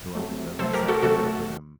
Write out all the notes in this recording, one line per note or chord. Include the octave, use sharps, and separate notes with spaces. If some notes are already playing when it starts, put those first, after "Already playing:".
C3 F#3 A3
C3 F#3 A3 A4 C5
G4 A#4
F#4 A4
C3 F#3 A3 F#4 A4